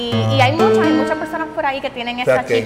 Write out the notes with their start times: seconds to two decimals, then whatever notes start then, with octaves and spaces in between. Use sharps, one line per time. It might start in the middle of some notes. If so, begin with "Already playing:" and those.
0.12 A2
0.59 A3
0.84 D#4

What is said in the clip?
Y, y hay muchas, hay muchas personas por ahí que tienen o esa que en,